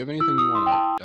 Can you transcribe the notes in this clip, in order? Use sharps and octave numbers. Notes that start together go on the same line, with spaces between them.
E4 E6
D#6
E4 C6
G5
A5